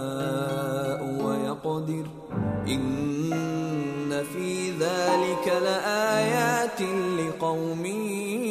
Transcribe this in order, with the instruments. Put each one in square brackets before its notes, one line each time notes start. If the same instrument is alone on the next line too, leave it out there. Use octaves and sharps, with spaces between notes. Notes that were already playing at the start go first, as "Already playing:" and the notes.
[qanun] D#3
C#6
F#5
A3
[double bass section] G1 E2 A2 D3 G3 B3
[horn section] G#3 C#4 [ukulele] F5
[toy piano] D#4 A4 A#5 [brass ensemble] C5 [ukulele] G5
[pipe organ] D#3 C4
C#5